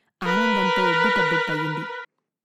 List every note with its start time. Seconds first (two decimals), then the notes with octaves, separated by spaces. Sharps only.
0.24 A#4 B4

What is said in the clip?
ఆనందంతో ఉబ్బితబ్బిబ్బయింది.